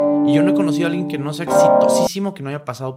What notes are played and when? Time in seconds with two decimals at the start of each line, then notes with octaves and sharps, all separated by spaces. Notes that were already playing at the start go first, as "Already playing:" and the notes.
Already playing: D3 G3 D4
1.47 C3 D#3 G3 A#3